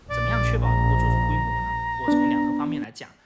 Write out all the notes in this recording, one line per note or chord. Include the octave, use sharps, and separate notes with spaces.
A#1 D5
A#5
B3 D4